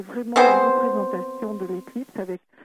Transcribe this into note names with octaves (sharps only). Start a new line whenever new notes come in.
B3 C4 G#4 C5